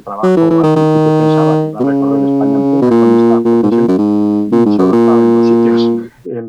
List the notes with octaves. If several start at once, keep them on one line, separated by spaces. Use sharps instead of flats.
F#3
E3
E3
D#3
D#3
B2
C#3
B2
A#2
A#2
G#2
A#2
F#2
G#2
A#2
G#2
F#2
A#2